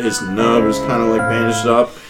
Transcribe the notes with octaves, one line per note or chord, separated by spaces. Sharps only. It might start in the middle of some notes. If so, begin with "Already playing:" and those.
B3 F#6
C#2 E4 C5 D#5 E6 B6
A2 F5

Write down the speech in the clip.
His nub is kind of like bandaged up.